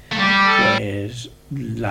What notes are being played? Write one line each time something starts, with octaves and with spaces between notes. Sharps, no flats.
A3
G3 G4
A4